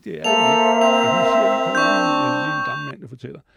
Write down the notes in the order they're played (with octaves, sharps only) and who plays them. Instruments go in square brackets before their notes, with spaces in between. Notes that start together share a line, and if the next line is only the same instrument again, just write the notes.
[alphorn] A#3 [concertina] A4 [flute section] A#4 C5 E5 [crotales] F7
[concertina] C4 [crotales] F7
[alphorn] D4 [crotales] C#6 G6